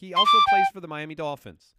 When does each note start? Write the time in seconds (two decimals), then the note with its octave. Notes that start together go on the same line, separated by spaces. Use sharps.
0.16 C6
0.25 D6
0.47 G5